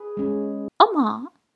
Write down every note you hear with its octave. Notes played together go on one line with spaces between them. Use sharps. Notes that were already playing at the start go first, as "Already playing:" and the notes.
Already playing: G#4 B4
G#3 C#4